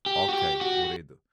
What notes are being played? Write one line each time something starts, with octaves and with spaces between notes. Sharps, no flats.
G4
F#4
G4
F#4